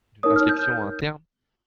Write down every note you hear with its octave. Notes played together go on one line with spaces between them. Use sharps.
D#4 A#4 C#5 D#6
F6
G6